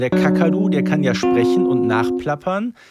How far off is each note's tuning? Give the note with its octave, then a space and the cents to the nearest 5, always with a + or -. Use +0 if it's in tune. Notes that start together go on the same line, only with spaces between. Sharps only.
F#3 +0 D4 +35
C4 +0 F4 +40